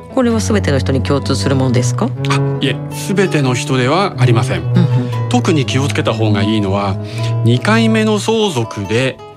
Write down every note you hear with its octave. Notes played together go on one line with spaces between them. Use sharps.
F#2
G2
B2
C#3
D3
C3
B2
A#2
G#2
A2
G#2
A#2
A#2